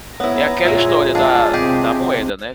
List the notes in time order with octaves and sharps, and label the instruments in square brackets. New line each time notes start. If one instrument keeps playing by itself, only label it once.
[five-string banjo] B3 E4 [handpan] C#5 [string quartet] A#5
[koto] A#2 G#3 [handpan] F4 C#5 [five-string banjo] E5
[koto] G#3 G#4 [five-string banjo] D4 [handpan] D#5 F5
[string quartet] C3 [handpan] C4 D#5 [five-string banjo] G4 [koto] G#4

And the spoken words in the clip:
É aquela história da, da moeda, né?